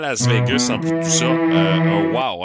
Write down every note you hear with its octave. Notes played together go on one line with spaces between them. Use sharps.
B2
B2
E3